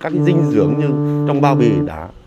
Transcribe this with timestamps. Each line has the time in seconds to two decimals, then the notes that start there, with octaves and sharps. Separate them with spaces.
0.11 D3
0.53 D3
1.36 D3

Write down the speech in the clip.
các cái dinh dưỡng như trong bao bì đã